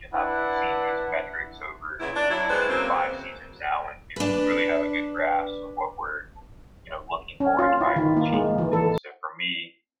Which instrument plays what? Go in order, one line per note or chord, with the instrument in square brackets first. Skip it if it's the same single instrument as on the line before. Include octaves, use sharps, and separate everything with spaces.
[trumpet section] D4 E4 B4 F#5
[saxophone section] A#2 C#3 B3 E4
D4
F#3 E4
G#3 B3 G4 G#4 B4 C5
C#3 F#3 A#3 C4
[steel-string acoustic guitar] D4 B4
[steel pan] C#4
F4
E4
D#3
A#3
G#3
E3
A4